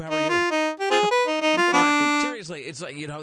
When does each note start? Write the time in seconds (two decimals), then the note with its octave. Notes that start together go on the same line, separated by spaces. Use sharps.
0.10 D#4
0.29 F4
0.51 D#4
0.80 G4
0.91 C4 F4 G#4
1.11 B4
1.27 D#4
1.42 D#4
1.57 F4
1.73 F3 B3 D4